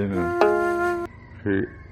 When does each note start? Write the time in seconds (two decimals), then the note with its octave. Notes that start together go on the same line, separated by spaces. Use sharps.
0.13 F4
0.41 G#3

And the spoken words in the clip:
นะคือ